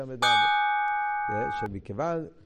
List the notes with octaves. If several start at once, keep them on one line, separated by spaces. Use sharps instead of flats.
G#5 D6 D#6 F#6 G6 C#7